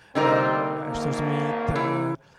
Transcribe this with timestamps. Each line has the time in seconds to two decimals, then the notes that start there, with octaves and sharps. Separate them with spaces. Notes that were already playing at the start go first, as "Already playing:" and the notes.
0.15 D3 G3 A#3 C4 D#4 A#4
0.86 G#1 A#3
1.75 E3